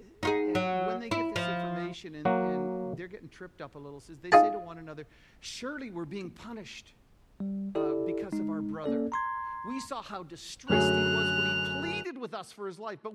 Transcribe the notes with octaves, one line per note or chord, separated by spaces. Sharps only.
D#4 F4 G#4
F#3
E4
F3
F#3 A#3 F#4
D#4 F4 G#4 A5
G3
E4 G4 A4 D5
G#3 D#4
A#3 C#4 A4 D5
A#5 C6 G#6
F#2 D3 F#3 A3 G#4 F#6 F7